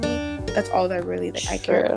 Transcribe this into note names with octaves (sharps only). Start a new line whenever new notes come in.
D4
A#4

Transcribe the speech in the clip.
me that's all that really like i care True.